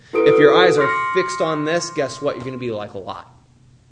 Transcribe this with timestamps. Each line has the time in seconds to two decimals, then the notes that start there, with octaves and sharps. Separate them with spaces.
0.13 E4 F#4 A4 B4 D#6 D7
0.78 C6 D6 F6 A#6 C#7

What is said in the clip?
If your eyes are fixed on this, guess what? You're going to be like a Lot.